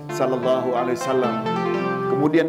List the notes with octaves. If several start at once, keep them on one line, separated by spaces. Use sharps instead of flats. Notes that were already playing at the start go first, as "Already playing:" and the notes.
Already playing: D3
A3 F4
E3 E4
E3 F4
C4 C5
C3
A3 A4
F3 A4
G4
F4
G3 G4
C3